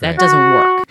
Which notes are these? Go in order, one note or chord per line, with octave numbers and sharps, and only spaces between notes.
F#4